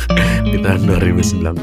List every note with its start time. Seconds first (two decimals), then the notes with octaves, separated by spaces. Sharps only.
0.10 F3 D5
0.29 A2
0.46 G#3
0.65 A2
0.84 F3
1.02 A2
1.20 G#3